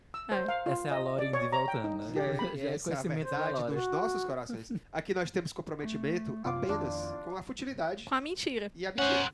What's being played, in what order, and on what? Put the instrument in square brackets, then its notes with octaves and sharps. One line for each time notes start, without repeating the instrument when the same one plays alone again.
[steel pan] E6
C5
F5
F4
D#5
D5
C#5
A#5
G5
D#4
G4
B5
[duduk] C5
F#4
[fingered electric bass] A3
[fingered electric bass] F#2 C3 A#3 [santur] F4 D6
[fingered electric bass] F2 D#3 [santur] D4
[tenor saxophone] C#4 [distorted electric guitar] C5 F#5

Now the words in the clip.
É. Essa é a Lore indo e voltando, né? E é, e Já é essa é a verdade dos nossos corações. Aqui nós temos comprometimento apenas com a futilidade Com a mentira. e a mentira.